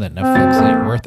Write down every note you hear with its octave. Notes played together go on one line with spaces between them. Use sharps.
C4
F1 F#3 A6
A#1 A#3 A4